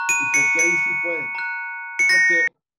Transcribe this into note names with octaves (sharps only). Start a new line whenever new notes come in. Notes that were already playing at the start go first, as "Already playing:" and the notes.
Already playing: A#5 C#6 F#6
D#7
C#7
C#7
A#5 F#6
C#7
A#6